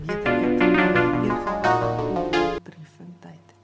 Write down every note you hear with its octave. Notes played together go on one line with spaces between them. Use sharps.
G#3
B2 D4 F4
B2
F#3 D4 F4
D#4
F#3 D4 F4
B2 D4 F4
B2
G#3
G#3
A#2 D#4 F#4
A#2
D3
F3
D3 F4 G#4